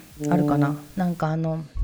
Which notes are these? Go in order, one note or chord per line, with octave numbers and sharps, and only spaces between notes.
D3